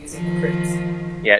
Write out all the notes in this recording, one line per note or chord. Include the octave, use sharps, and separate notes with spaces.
D#3 F3